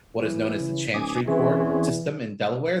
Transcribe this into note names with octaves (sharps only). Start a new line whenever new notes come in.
E3
C#3
D1 G#5 D6 D#6
C#3 E3 C4 C#4 G#4
E2